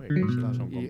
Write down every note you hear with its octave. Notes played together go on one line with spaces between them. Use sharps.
D3
F#3
G#2
B2